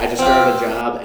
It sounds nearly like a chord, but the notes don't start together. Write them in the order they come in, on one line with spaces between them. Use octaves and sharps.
C4 F4 G4